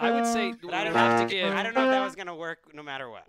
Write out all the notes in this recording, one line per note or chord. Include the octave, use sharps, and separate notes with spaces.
A#3
E3
A#2
G3
C4